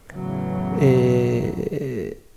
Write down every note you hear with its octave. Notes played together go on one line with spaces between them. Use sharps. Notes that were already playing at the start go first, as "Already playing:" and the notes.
E2 A2 C#3 E3 F#3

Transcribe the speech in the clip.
ee,